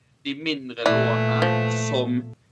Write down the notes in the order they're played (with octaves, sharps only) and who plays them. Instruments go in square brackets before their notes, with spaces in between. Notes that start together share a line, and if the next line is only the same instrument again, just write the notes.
[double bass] A#2 [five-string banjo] E3 [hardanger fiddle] A3 [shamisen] D5
[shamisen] F3